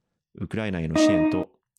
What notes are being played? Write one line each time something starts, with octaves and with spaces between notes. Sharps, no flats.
D#4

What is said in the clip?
ウクライナへの支援と、